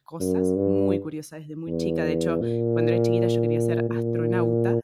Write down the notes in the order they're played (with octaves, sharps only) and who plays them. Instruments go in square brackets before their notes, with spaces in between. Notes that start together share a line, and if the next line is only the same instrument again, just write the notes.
[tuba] F#2
G2
E2
A#2
A#2